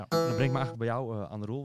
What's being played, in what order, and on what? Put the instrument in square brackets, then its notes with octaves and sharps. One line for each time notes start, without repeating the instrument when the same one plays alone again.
[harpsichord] E3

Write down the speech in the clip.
En dat brengt me eigenlijk bij jou eh, aan de rol.